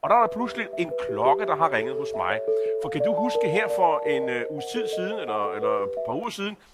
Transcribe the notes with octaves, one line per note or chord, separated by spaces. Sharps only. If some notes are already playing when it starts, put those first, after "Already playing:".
E5
B4
G4
G4
E5
B4
G4
G4
E5
C#5
A4
A4
E5
C#5
A4
A4
F5
D5
A5
A#4
F5
D5
A5
A#4
D#5
C5
F#5
A4
D#5
C5
F#5
A4
B4
G4
E5